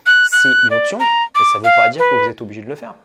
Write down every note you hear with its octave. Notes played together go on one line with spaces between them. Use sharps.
F#6
F#6
D5
A#5
D6
F5
B4